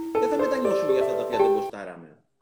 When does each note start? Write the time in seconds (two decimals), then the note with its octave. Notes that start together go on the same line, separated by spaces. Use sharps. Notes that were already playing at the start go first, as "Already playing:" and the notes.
Already playing: E4
0.15 A4 A5
0.39 A4 C5
0.64 G4 D5
0.89 G4
1.01 E5
1.14 B4
1.33 A5
1.39 G4 G5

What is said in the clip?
δεν θα μετανιώσουμε για αυτά τα οποία δεν μποστάραμε.